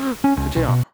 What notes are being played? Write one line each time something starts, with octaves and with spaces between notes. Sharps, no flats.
C#4
C#2
B1
B2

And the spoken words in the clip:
就这样。